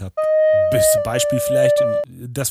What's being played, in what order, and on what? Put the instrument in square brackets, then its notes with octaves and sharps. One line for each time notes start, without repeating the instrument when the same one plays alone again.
[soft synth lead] D#5
D5
D5